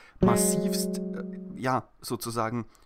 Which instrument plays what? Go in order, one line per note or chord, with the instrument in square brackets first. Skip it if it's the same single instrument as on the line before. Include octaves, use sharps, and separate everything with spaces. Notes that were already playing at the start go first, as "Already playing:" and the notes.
[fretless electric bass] F#3 G#3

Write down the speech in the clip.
massivst, äh, ja, sozusagen